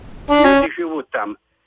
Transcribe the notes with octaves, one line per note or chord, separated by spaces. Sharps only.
D4
C#4